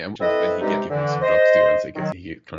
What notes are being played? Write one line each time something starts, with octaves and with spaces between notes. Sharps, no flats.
C4 E4 A4 B4 D#5
G2 C3 G#3 D#4 G4
D3 E3
C5 D#5
D#3 F#3